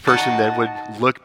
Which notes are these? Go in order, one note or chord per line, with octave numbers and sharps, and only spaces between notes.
D#4 F#4 D#5 A5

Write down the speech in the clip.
person then would look